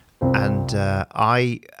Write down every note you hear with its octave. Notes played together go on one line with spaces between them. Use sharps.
C2 C4 F4 C5